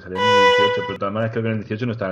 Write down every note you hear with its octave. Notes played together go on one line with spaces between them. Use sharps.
B4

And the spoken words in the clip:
salió en el 18, pero de todas maneras creo que en el 18 no estaba